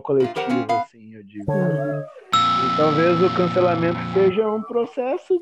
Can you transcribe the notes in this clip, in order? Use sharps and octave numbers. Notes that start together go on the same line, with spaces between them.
A#2 E4 F4
F2 G4 A#4 C5 F#5
C4 C#4 F4
B3 F5
D3 C#5
F2 A#2 E6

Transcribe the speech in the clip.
coletiva, assim, eu digo. Uhum. E talvez o cancelamento seja um processo